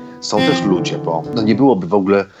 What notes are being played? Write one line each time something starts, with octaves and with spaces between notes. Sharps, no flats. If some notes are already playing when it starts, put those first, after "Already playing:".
Already playing: B3
F3 C4
E3
D#3
D3
D3
C#3
B2